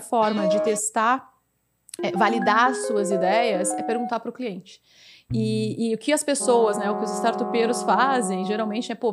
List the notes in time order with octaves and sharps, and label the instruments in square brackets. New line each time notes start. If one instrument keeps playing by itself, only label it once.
[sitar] A3
D#4
A#2
C#4
[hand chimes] F4
G5
B3
G#6
G#4
C5
F4
E5
C5
D#4
F#5
F#5
[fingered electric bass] B2
[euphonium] F#3 [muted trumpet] G#3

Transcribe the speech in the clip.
forma de testar é, validar suas ideias é perguntar para o cliente. E, e, o que as pessoas, né, o que os startupeiros fazem, geralmente é, pô,